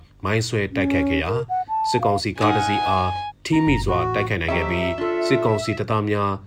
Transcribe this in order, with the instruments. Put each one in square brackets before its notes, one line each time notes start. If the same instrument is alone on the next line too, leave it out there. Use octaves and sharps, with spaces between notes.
[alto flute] C#4
A#4
F#5
A5
F5
[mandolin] D#4 F5 F#5 [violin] G#5
[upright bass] B3 D4 [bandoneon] A#5
[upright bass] F#1
[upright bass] A1 [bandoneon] F#4
[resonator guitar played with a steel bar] F2 F#3 G4 [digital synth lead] E5
[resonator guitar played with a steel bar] D4 A4 [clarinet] F4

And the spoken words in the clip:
မိုင်းဆွဲတိုက်ခတ်ခဲ့ရာစစ်ကောင်စီကားတစ်စီးအားထိမိစွာတိုက်ခိုက်နိုင်ခဲ့ပြီးစစ်ကောင်စီတပ်သားများ